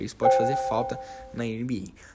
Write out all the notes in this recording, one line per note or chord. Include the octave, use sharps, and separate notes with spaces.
C5 G5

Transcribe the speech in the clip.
Isso pode fazer falta na NBA.